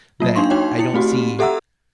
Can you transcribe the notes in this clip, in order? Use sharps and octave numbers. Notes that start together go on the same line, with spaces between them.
F#3 A#3 F4
D4 D#4 F5 C6 C#6
D#4 F#4 C#5 G5
E4 C#7
A3 C4 F#4 G4
G4 A4 E5 F#5 A#5 E6